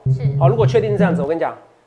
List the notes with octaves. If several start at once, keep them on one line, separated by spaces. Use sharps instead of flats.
C3
C#3
C#3
B2
F3